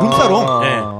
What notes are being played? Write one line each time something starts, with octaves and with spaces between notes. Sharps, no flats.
G4 A#4 D5 F#5 C#6
D6